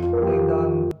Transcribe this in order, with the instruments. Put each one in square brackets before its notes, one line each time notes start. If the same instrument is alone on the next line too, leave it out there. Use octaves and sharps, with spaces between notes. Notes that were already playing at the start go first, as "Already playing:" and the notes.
Already playing: [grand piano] F2 F4
A#4
F3 G4